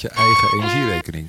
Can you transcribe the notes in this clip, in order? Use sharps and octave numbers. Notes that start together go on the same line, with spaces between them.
C#6
F4